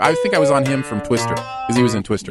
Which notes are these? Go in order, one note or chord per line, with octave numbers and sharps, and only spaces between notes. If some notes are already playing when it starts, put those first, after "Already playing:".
B4
C#4
D3
A#2
C4
B2